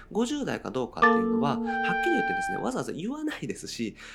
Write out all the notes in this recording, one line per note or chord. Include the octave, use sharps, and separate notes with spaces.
A#3 A4 D6 A6
G5